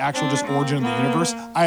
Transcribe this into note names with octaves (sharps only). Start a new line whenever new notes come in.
C4 D4
A#3 C4
A#3 B3